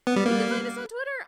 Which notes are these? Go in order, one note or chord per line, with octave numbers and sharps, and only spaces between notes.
B3
G3
A#3